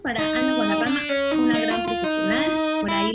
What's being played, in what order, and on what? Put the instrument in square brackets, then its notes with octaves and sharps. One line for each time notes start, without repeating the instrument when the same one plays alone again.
[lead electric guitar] D#4
D4
C#4
D#4
D#4
F4
F4
D#4
E4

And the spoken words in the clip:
para Ana Guadarrama, una gran profesional. Por ahí